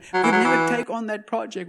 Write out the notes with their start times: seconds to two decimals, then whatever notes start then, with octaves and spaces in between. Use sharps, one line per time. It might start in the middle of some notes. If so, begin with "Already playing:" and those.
0.13 F#3
0.23 E3
0.32 F#3
0.44 E3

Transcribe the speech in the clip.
We could never take on that project.